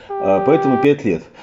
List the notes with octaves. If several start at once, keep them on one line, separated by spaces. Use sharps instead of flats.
G4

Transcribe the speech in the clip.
а, поэтому 5 лет.